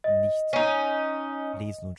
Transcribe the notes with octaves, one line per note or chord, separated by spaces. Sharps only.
D#5
C#4 D#4